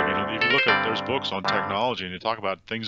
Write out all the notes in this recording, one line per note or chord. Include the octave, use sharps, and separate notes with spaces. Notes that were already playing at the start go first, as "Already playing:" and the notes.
Already playing: D2 D3 A3 C4
A4
A#4
C5
G2 D3 G3 C4 D5
G2 D3 G3 C4